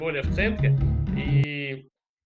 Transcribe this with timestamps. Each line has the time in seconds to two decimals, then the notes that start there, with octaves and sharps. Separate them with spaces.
0.23 D#2 F#3
0.38 G#3
0.59 C#3
0.78 D2 A2
1.07 C#2 F#3
1.25 C#3 C#4